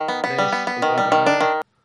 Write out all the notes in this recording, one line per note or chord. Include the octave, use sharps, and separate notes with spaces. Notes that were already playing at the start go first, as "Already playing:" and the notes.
Already playing: D#3
B3
B3
G3
B3
B3
D#3
G3
D#3
D4
D#3